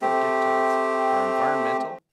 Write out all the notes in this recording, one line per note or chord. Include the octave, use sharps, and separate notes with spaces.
A3 C4 G4